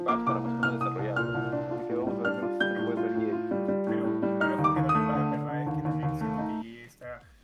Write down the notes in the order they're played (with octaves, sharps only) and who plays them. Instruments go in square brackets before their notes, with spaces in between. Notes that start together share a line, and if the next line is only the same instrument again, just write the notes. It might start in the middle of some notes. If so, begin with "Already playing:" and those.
Already playing: [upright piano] F3
A#3 D6
C2 D6
A#3
C2 F6
C2 D#6
C2
A#2 F6
C2
D4
F4
A2
G3
D4 F6
F4
G3 G6
A2
F4
A2
F4
G3
G3
A2
A2
G3
D#4 F6
D#2
D6
D#2
D#6
A3
D3
D3
D3
D#2
D#2
D#2
A3
D#4